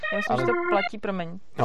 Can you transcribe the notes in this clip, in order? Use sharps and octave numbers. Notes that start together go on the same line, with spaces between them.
D#5
F4
F5